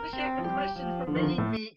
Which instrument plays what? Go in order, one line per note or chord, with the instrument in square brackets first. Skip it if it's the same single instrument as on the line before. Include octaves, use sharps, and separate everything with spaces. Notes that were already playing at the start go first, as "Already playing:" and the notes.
Already playing: [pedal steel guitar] A#4
C4
[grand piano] F3
[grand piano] G3 [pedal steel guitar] G4
[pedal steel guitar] F3
[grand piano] D3 [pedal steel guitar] F3
[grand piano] D#3
D3
[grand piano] A2 [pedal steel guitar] A3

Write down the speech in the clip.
the chef in question for ringing me,